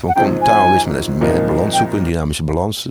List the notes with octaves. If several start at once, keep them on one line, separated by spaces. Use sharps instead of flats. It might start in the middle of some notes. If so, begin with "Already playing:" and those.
F#5
G#1 G#2 F3 G#3 C4 G5
G#5
C2 A#2 F3 A#3 D#4
G5